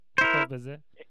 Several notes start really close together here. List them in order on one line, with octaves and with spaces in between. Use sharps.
C5 E4 A#4